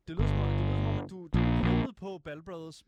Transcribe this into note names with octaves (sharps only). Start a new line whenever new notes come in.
G1
A#1
A#1